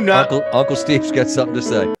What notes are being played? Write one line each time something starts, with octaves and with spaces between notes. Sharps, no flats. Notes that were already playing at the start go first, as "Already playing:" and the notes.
Already playing: B4 C#5
D#5
D#5
C#5
C#5
E4
D#4
C#4
B3
A3